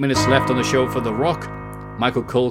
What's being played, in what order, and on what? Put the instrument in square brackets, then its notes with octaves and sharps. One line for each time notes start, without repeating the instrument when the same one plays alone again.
[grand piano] G#1 D#4 B5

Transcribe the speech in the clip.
minutes left on the show for The Rock, Michael Cole